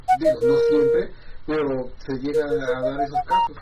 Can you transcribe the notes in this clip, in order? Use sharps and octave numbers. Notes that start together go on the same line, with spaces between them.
F#5
D#5
A#4
A#4
A#4
B4
D#5
F5
F#5
A#5